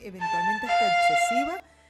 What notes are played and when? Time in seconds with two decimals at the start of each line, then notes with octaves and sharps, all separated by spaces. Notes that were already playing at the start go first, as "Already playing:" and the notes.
0.20 A5
0.67 F5